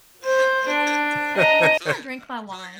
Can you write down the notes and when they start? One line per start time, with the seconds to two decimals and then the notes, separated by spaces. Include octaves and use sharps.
0.24 C5
0.68 D4
1.36 D#5 A#5